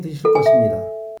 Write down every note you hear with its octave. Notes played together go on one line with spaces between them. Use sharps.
A4
G#5
E5